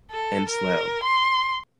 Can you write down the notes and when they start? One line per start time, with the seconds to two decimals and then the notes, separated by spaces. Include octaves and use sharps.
0.11 A4
0.48 A#4
1.03 C6